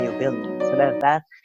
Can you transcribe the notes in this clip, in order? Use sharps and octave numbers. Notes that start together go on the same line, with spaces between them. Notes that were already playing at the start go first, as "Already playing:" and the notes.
Already playing: F#3 D#5
D#4
B3
F#3
F#3 D5
D#4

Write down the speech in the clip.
you're building it. So that's that.